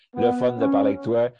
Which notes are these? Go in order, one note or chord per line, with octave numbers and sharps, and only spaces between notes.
B3
C#4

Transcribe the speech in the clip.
le fun de parler avec toi.